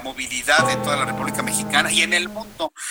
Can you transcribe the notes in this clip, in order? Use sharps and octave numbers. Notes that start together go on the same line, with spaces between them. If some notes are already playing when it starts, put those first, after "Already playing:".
E1 D#3 G#3 A3 C5 G5 C#6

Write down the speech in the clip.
movilidad en toda la República Mexicana y en el mundo,